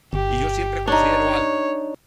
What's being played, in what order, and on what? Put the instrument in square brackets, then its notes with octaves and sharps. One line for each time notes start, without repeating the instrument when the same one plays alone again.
[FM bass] G1 [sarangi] G4
[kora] D4 D#4 [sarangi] C#5